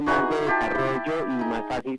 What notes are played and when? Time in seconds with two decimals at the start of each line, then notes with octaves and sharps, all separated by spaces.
0.06 E3 D#4 F#4 G#4
0.47 F4 G4 A5
0.75 E4
1.39 D#4 G#4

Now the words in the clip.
más de desarrollo y más fácil